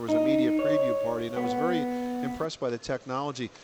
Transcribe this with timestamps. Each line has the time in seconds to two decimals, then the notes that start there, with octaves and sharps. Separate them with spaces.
0.08 D#4
0.59 C#5
1.36 B3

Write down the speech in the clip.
was a media preview party, and I was very impressed by the technology.